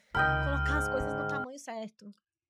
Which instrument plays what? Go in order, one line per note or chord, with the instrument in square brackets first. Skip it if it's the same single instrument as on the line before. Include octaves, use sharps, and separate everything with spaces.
[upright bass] C#2 C3 [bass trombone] D#3 [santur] D#5 G5 B5 [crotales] F6
[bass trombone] G#2
[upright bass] D3